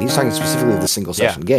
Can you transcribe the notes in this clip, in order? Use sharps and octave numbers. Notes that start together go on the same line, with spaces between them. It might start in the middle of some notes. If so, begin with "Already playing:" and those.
Already playing: C#4
D#3
D#3 C#4